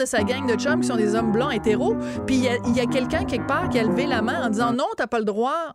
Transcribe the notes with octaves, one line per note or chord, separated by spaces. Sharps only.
G2
B3
B2
F4
D2
D#3
B2
D4
G#2
G3
G1
D#3
G#1
D#3
G1
F3
G2
C4
C3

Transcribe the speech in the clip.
de sa gang de chums qui sont des hommes blancs hétéros, puis il y a, quelqu'un quelque part qui a levé la main en disant non, t'as pas le droit,